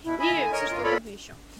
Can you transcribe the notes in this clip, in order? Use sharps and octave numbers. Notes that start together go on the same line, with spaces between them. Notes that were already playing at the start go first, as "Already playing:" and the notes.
B2 E4
D#5 E5 G#5 B5
D3 G#5
A#4 C#5 D#5
G2 A#3 F4
C4 F4 A4 C#5 D5 B5